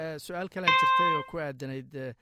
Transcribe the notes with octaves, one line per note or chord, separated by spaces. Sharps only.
C5